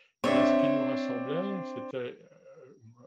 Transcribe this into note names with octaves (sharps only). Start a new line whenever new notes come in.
C4 D4 C#5 E5